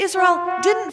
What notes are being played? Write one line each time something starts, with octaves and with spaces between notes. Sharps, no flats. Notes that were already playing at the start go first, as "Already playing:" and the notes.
F4
F#4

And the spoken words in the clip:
Israel didn't